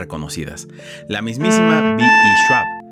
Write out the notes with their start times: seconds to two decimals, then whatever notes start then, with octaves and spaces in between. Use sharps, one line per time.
1.43 A3
2.02 A5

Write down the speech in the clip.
reconocidas, la mismísima B. E. Schwab,